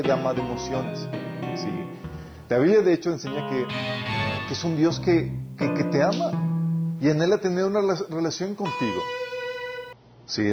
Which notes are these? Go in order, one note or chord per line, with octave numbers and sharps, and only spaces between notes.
D3 E3 F#3 B3 E4 G4
C2 C4 F#4 C5 F5 A#5
C3 E3 G#3 D#4 D#5
C3 E3 F3 G3 A3 D#4
C3 E3 F3 G3 D4 F#4
D#2
C#3 G#3
B2 C4 D#5
G1 A2 F#3 A5 C#6
C2
F3 D4 B4 D#5
E3
B4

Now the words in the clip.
gama de emociones. ¿sí? La Biblia, de hecho, enseña que, que es un Dios que, que, que te ama y anhela tener una rela- relación contigo. Sí,